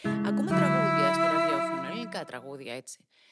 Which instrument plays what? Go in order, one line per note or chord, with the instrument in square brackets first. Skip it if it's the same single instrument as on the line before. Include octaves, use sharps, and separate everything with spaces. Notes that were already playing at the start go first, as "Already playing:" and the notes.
[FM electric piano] C#3 G#3 E4
[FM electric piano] D3 F#3 [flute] E4